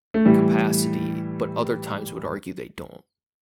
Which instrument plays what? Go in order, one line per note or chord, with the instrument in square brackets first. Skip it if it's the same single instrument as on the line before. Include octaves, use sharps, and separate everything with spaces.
[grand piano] A3
A2 E3 G3